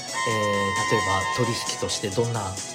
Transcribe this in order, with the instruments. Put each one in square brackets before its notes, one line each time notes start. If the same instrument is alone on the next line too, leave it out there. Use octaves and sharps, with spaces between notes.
[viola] A#5 C6